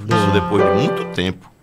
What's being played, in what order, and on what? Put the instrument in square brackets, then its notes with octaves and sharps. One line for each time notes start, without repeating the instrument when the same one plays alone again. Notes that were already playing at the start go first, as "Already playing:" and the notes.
[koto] F3
[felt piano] G4 B4 D5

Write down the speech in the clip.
Boa. Isso depois de muito tempo.